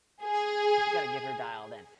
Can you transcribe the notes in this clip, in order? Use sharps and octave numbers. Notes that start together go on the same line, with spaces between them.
G#4